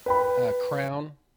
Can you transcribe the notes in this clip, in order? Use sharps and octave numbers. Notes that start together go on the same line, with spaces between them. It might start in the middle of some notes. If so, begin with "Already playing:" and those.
B4 G5 B5